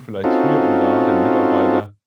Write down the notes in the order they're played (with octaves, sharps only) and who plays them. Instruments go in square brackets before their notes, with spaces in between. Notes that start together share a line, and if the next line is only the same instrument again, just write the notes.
[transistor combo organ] C4 C#4 D#4 F4 F#4 A4